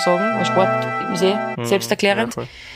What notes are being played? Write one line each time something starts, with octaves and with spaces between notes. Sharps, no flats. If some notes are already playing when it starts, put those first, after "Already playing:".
Already playing: E5 G5
B2 A3
B2 A3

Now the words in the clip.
sagen, weil Sport ist eh mhm, selbsterklärend, ja,